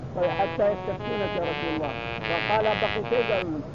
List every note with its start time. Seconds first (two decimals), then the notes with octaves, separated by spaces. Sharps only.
0.19 E3
0.59 F#3
0.99 G#3
1.40 D3
1.79 A#2
2.20 A2
2.59 G#2
3.00 A#2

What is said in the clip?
حتى يستفتونك يا رسول الله. فقال بقي شيء؟ قالوا